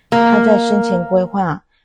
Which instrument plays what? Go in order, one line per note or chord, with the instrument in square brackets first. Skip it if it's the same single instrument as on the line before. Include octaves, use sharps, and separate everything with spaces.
[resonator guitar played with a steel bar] A#3